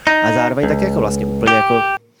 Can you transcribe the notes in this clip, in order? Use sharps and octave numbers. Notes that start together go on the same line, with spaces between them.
D#4
C#2
G4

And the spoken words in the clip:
A zároveň tak jako vlastně úplně jako